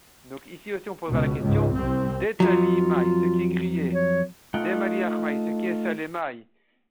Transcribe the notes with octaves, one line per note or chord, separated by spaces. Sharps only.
C#2 B2
C#2 G#2
C2 C4
F2 F#3 F4
C#5
A3 D#4 F4 F#5 G5